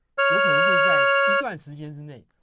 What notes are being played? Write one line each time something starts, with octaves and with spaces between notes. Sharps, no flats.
C#5 F6